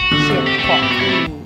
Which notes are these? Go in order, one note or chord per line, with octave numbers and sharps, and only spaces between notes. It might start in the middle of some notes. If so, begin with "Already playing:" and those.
Already playing: F#4
D3
C3
G4
A3
C3
E4
B2 G4
F#4
C3 E4
A3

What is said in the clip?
现况，嗯，